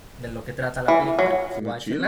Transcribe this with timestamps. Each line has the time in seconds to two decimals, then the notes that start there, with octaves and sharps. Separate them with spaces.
0.88 E3
1.19 F#3